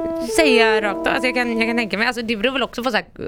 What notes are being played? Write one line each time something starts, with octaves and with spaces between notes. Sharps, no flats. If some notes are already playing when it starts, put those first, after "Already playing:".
Already playing: E4
A4
A#2 G3 A#3 D#4 E4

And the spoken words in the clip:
säga rakt av. Alltså jag, kan, jag kan tänka mig, alltså det beror väl också på så här,